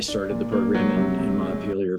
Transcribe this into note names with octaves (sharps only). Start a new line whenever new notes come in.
D4
A#2
A#3
F#3
C3
C3
G#3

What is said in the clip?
started the program in in Montpelier,